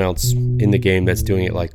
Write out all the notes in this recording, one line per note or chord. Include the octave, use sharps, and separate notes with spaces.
B2
A2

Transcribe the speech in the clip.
else in the game that's doing it like